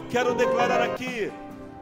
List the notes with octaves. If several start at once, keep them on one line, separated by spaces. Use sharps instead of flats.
A4
D#2 C#3 F#3 A#4
C5
D#2 C#3 F#3 C#5
F5
D#5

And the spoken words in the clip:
quero declarar aqui